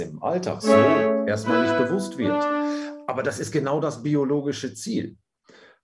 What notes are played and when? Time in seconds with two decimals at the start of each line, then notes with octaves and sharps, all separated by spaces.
0.65 A3 C#4 G#4 C#5 E5
1.45 B3 E4 B4
2.26 D4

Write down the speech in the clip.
im Alltag so erstmal nicht bewusst wird. Aber das ist genau das biologische Ziel.